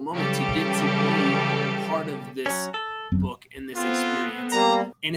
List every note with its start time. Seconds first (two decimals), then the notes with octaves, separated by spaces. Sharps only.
0.14 C#3 E3 F#3 G3 G4 A4
2.46 F#3 C#4
2.74 A4
3.12 G1 F#2 C4
3.76 B3 C4 F4 A4
4.52 G3 A#3 A#5